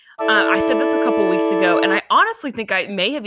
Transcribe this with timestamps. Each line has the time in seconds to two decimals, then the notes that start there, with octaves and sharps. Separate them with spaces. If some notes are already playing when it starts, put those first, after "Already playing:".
0.19 E4 A4 D5 E5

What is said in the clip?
Uh, I said this a couple weeks ago, and I honestly think I may have